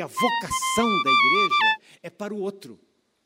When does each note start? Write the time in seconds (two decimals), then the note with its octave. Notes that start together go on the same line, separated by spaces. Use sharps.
0.17 C6
0.28 A#5
0.51 C6
0.61 C6
0.83 D6
1.06 D6
1.20 C#6
1.35 D6
1.50 D6
1.61 A5